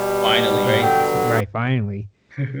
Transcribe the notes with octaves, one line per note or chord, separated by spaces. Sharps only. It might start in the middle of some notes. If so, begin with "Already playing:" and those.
Already playing: B2 G3 B3
G2 D3 F#3 B3 G5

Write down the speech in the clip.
Finally, right? Right, finally.